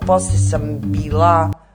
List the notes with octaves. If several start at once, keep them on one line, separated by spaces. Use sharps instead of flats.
F#2
G2
A2
G2
A2
G2